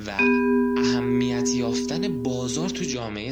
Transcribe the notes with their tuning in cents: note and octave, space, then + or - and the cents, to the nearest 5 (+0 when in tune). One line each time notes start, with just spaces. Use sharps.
B3 +0 G4 +35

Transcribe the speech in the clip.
و اهمیت یافتن بازار تو جامعه